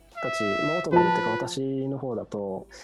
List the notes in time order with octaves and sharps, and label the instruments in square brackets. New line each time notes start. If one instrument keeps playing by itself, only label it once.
[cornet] E5
[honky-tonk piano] F3 A5 [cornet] B4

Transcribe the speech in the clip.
たち、まあ、オトナルっていうか私の方だと